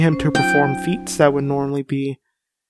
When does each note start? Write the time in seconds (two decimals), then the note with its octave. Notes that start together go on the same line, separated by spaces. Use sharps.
0.09 C#4 C5
0.35 F#3 D#4 F4 G5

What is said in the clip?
him to perform feats that would normally be